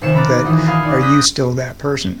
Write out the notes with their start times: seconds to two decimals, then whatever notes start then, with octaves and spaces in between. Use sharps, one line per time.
0.01 F1 C3 D#3 C#7 E7
0.14 A#5 B5 D6 F6 F#6 A6
0.44 D#1 E3 D#4 F#4 D#5
0.66 D#5 F5 G#5 B5 C6 D#6
0.83 D#4 D5 D#5
1.02 D#6 F#6 G6 A#6 B6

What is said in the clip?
That are you still that person?